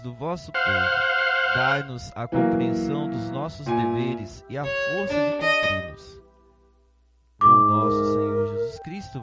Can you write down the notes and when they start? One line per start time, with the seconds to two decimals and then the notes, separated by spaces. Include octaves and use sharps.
0.54 C5 F5 F#5
2.32 E3 F#3 A#3
3.66 A#2 G#5
4.64 C#5
5.09 D4
5.41 D#5
7.41 G#2 D6
7.81 A#4